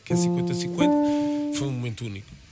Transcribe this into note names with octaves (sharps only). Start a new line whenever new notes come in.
F3
D4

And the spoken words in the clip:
que é 50-50, foi um momento único.